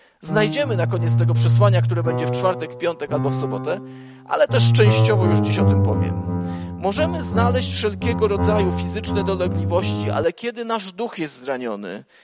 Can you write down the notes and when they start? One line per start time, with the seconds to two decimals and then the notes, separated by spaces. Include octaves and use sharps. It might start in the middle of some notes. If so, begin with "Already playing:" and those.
0.28 D#3
0.63 A#2
0.98 A#2
1.34 A#2
2.04 B2
3.09 C3
4.49 A#2
4.85 A2
5.20 G#2
5.56 G2
5.91 F2
6.26 F2
6.96 F2
7.31 F#2
8.01 F2
8.36 F2
9.07 F2
9.43 G2
9.78 G#2